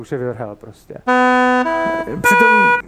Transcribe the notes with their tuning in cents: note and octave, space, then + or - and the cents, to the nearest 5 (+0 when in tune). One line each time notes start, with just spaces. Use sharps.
B3 +30
E4 -5
B4 -30